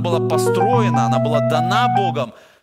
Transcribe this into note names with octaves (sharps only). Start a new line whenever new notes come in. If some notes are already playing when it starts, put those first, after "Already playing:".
Already playing: A#2 G3 B3
F#4
F#4
A#4
G5
B2 A#3 B5
G5
E5
E5
F#5
F#5
G5